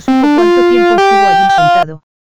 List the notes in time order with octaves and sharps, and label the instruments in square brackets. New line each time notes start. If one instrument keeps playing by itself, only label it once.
[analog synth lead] C4
D4
F4
G4
G4
F4